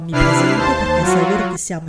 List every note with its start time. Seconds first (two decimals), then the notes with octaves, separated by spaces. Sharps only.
0.12 C3 D4 E4 B4 F6 C7
0.54 D#2 C5 A5
1.01 F#3 F4 F#4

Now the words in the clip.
mi presento perché se è vero che siamo